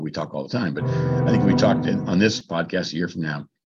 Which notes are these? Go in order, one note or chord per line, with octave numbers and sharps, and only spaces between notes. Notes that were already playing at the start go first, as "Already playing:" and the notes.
F2 A2 C3 D#3 B3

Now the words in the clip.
we talk all the time, but I think if we talked in, on this podcast a year from now,